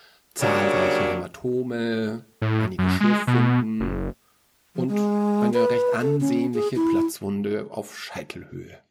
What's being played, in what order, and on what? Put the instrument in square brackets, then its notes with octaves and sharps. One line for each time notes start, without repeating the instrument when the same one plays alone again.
[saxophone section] C#3 F#3 G3 A#3 D4
[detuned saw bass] A2
F#2
G#3
B2
F#1
[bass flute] F3
G#3
B4
A4
C#4
G#4
E4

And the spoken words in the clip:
Zahlreiche Hämatome, einige Schürfwunden und eine recht ansehnliche Platzwunde auf Scheitelhöhe.